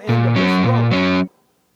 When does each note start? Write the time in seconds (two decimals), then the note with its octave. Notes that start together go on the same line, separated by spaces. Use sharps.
0.09 A#2
0.36 F#3 C#4
0.63 A#2
0.91 F#3 C#4